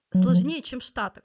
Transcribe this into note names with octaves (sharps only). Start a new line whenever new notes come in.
F#3
F3